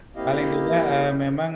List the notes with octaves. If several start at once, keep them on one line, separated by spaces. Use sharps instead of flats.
A#3 C4 E4 G4 D#5 F5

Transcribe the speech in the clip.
paling tidak uh, memang